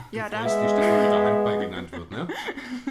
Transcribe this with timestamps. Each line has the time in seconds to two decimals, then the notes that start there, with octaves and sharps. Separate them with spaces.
0.44 G#3 B3 E5